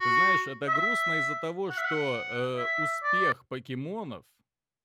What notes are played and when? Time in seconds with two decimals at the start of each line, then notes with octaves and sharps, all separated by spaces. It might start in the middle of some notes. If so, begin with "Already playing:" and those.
Already playing: F#4
0.68 E5
1.70 F#5
1.78 E5
1.84 F#5
2.57 E5
3.03 D5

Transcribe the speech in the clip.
Ты знаешь, это грустно из-за того, что э, успех покемонов